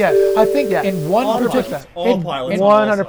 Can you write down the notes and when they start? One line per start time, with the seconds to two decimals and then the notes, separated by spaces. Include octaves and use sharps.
0.06 G4 A4 D5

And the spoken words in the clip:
yes. I think Yes. in one All particular, pilots, all in, pilots in- One hundred sides.